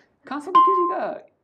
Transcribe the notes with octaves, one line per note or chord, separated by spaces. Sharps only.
C6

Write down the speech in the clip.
観測記事が